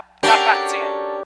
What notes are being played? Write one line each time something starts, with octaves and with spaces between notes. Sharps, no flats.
C#4 D4 F#4 G4 A4 A#4 G5